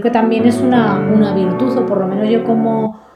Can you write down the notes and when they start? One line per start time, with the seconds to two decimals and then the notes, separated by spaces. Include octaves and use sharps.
0.04 B3
0.22 F#3
0.39 A2
0.57 F#3
0.74 D3
0.91 G2
1.07 D4
1.25 A3
1.43 B2
1.59 C4
1.76 F#3
1.93 D3
2.11 C4
2.28 F#3
2.45 D3
2.63 F#3